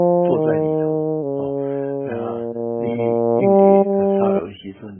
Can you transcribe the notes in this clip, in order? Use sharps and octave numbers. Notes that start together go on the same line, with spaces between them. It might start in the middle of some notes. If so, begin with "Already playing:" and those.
Already playing: F3
D#3
C#3
A#2
A#2
A#2
G3
G3